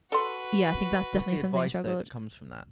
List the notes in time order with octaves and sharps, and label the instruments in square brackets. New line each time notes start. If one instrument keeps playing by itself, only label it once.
[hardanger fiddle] F#4 B4 [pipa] A4 C6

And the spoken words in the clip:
yeah i think that's What's the definitely something I advice, though, that comes from that.